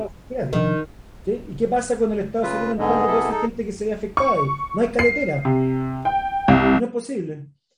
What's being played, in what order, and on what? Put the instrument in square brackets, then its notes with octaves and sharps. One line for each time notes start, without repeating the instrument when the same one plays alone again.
[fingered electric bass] C3 F3 D4 [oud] D#3
[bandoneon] C#3 F4 B4
[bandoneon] G#2 D3 [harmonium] B3 G#4 D#5
[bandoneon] C3 E4 A4
[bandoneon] D#4 A4 [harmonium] G#4
[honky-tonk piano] C#6
C7
C3
G5
C2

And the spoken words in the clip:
va a ser gratis. ¿sí? ¿Y qué pasa con el estado de salud mental de toda esa gente que se ve afectada ahí? No hay caletera. No es posible.